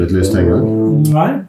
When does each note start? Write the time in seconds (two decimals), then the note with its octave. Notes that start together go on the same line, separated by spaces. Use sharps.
0.22 G2
0.30 A2
0.38 C3
0.46 A2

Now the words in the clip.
litt lyst til en gang? Nei?